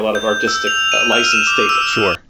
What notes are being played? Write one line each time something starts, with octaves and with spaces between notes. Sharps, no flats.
G6
E6
F7
D#7
F6
E7
D6
E6
E6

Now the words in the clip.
lot of artistic uh, license taken. Sure.